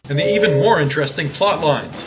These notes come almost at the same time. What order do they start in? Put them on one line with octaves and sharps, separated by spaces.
D5 C5 G#4